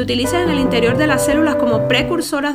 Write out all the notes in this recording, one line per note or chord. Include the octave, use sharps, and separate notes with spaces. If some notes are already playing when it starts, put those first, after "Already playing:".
D4 B4 D5
F3
F3
C3 C5
D4 B4 D5
B3 B4 D5
D4
C3
B3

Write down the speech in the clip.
utilizan en el interior de las células como precursoras